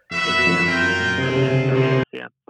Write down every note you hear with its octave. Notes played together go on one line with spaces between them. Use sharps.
F2 F#4 B4 E5
F#2
F2
F4 A#4 D#5 G5
F#2
A#2
C3 A3 C4 F4 G#4
C3
C#3
D3
C3 G3 A#3 D#4 G#4 C5